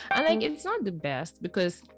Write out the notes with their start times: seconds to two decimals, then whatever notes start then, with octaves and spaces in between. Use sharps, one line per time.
0.11 G5
0.28 A3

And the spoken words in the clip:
And like it's not the best because